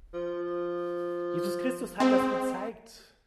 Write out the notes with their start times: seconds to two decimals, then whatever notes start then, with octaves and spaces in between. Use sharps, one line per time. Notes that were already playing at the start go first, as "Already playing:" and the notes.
0.14 F3
2.00 G#3 C4